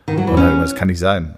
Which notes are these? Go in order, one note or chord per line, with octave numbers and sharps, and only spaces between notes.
D#3
F#3
E3
C#4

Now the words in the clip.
Und hat gemeint, das kann nicht sein.